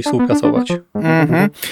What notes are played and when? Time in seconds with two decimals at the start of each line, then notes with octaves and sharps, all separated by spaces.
0.06 D4
0.19 B3
0.32 D4
0.44 D4
0.56 B3
0.69 F3
0.95 G#2
1.07 B2
1.19 D3
1.29 B2
1.39 D3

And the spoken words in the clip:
i współpracować. Mhm.